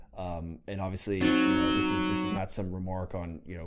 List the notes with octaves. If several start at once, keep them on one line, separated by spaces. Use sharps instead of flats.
F#3 C4 D#4 A6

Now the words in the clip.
Um, and obviously, you know, this is this is not some remark on you know